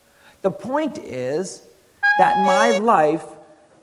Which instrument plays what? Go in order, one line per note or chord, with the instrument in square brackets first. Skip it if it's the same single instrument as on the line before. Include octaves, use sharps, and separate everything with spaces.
[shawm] G#5
[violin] C#5